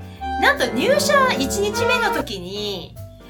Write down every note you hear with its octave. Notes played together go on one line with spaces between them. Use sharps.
C4 F#4 G5
A2 F#3 G#3 A3 A4
A#4 E5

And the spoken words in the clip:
なんと入社1日目の時に、はい